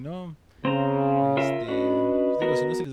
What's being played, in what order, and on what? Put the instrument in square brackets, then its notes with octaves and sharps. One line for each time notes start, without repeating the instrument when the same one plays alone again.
[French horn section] C#3 [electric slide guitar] C4 C5 A#5
[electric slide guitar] F4 A#4 E5
[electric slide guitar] C#4 D4 F#4 [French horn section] B4 D#5
[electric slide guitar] B3 F#4 A#4